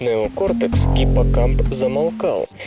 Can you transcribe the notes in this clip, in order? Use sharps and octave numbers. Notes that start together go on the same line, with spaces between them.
C4
A#3
F1
A3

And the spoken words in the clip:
неокортекс, гиппокамп замолкал.